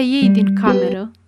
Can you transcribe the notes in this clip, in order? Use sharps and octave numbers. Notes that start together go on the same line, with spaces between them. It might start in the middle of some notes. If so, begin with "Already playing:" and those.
G3
B3 G4 B4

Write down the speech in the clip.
ei din cameră,